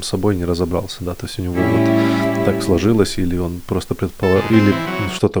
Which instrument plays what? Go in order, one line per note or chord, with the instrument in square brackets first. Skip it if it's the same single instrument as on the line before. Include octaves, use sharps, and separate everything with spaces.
[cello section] A2 G3 C#4 E4 G4
[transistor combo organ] A4
G#2
C4
E3
F#3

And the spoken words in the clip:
с собой не разобрался, да, то есть у него вот так сложилось, или он просто предположил, или что-то